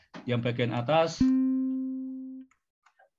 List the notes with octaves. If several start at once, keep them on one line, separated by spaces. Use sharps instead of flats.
C4